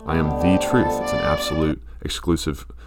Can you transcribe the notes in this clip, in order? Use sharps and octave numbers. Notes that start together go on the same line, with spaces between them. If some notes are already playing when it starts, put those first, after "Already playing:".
Already playing: A3
B2 B3 G4
D3 D4
C3 C4 G4
B2 B3 A4
F3
G3
D5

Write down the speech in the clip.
I am the truth. It's an absolute, exclusive,